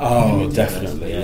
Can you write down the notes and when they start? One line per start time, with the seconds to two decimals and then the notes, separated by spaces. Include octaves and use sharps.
0.19 C#3
0.32 D4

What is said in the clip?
Oh, You can get too definitely, close.